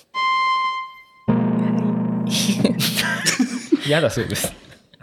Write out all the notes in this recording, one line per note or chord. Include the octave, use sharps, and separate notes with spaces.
C6
B2 F3 G#3 A#3